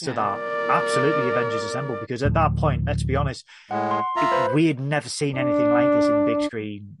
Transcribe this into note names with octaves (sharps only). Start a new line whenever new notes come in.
A#4 D5
D2 A2 D3 F3
A2 G#3 F#5
C6
F4 E5 A#5
B4 C5 B5
D4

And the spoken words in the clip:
to Yeah. that absolutely avengers assemble. Because at that point let's be honest it, we had never seen anything like this in big screen